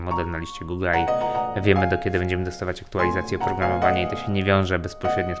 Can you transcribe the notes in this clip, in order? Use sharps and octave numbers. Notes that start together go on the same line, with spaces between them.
A#5 C#6
F#5 A#5
D#5 F#5
F#5 A#5
F#5 A#5
F5 G#5
G#5 C6
F#5 A#5
F5 G#5
D#5 F#5
D#5 F#5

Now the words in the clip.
model na liście Google i wiemy do kiedy będziemy dostawać aktualizację oprogramowania i to się nie wiąże bezpośrednio z